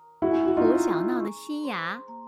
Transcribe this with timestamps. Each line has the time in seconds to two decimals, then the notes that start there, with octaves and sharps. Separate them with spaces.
0.22 E4 F#4
0.46 F#4
0.57 D#4 F4